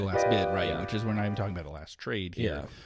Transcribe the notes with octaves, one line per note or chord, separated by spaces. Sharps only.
F4 G4 B4 D5 D#5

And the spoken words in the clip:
the last bid, right? Yeah. Which is we're not even talking about the last trade here, yeah.